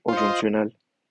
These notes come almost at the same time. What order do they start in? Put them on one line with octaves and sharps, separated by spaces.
F4 C5 D#5